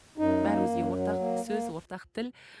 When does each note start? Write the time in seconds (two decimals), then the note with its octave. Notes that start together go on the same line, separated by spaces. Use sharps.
0.18 F#2 D#4
0.43 A#3
0.69 F#2
0.94 F#3
1.20 A#3
1.45 A#3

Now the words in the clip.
бәрімізге ортақ сөз ортақ тіл